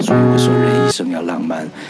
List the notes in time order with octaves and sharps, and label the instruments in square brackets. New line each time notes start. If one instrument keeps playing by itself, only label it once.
[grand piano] B2 [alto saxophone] G#4